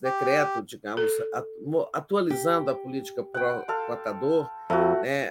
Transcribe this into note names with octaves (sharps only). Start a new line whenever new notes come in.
G4
A4
G4
F#5 G5
A4 F5 C6
F2 A3 F#4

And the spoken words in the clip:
decreto, digamos, atualizando a política pró-cotador, né,